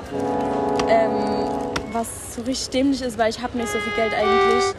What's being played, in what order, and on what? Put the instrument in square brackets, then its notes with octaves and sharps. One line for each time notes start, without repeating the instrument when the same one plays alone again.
[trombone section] G2 C#3 A3 B3 G#4
[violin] G#4
G4 F#5